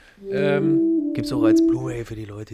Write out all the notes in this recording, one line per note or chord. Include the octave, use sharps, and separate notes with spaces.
G3
E4
D4
E4